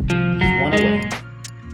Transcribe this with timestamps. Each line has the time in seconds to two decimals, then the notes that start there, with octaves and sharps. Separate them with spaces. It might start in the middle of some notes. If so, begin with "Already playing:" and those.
Already playing: C2 C3 D#3 G3
0.10 F3
0.41 F#1 F#2 C#3 F#3
0.73 G#3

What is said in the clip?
Mm-hmm. He's one away.